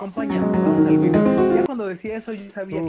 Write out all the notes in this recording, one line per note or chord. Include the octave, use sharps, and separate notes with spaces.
C#4
F#3
G#3
F#3
D#3
D#3
D#3
F3
G#3
C4
F#4
F4